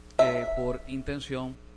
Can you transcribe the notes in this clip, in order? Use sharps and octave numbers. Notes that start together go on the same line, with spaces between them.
E5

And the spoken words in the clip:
eh, por intención